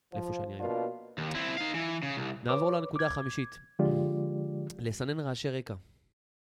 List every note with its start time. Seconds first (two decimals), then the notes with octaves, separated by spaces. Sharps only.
0.13 F3
0.60 B2 A#3 D4 F4
1.18 D#2
1.35 C4 E4
1.58 D#4 F5
1.75 E3
2.03 C#3
2.17 C2
2.49 B4 C#5 D6
2.96 D6 G#6
3.79 D3 F3 G#3 F4 G4 D5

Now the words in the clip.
לאיפה שאני היום. נעבור לנקודה החמישית, לסנן רעשי רקע.